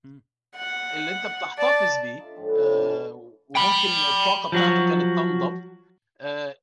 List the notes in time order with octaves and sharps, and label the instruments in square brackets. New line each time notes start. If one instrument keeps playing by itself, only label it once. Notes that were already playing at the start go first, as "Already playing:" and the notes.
[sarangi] F#5
[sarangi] D5 [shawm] A5
[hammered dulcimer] D#4 F4 D5 E5
A2 D3 F3 G#3
B4 D5 G5
G#2 B2 D4 E4
C4 A4 F#5 G#5
[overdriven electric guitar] G5 B5
[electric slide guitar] F3 F#3 F#4